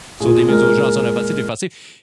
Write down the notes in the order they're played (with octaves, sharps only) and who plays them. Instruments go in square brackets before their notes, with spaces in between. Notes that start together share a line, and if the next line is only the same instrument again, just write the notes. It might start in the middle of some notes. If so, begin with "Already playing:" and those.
[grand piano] A#2 G#4
G#3 A#4